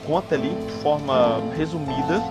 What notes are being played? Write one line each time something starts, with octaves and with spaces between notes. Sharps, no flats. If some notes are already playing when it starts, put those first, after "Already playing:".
Already playing: A#1 A2 A3 C4
A#1 A2 A3 C4
A#1 A2 A3 C4 F5 A5
A#1 A2 A3 C4 A5
F#5
F5 A5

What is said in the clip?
Conta ali de forma resumida.